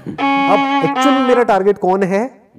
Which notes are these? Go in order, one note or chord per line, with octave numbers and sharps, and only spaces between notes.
C#4
C4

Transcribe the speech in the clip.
अब एक्चुअल में मेरा टारगेट कौन है?